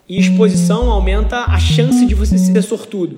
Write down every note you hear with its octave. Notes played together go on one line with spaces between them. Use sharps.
F#3
F3
A1
E2
D#3
B3
C2
F#3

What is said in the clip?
E exposição aumenta a chance de você ser sortudo.